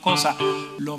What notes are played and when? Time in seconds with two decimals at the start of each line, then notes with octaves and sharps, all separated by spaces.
0.09 D3
0.40 D3 G4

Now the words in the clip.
cosas, lo